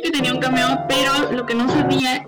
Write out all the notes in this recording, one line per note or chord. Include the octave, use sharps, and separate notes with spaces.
E2 D3 F3 D5
F5
E5
C5
E1 D2 D3 F3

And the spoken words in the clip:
que tenía un cameo, pero lo que no sabía